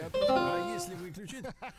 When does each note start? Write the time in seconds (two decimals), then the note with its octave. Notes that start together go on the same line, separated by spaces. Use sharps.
0.14 C5
0.21 D5
0.29 C4
0.36 F4